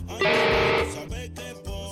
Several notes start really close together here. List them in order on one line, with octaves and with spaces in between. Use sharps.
G4 D#5 A#4 A4